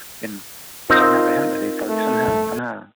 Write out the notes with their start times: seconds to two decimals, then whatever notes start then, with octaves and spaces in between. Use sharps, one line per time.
0.90 C4 D#4 F4 A#4
1.89 A3